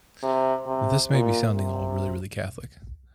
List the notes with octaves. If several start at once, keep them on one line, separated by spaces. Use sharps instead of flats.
C3
C3
A#2
C3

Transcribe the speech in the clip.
This may be sounding all really, really Catholic,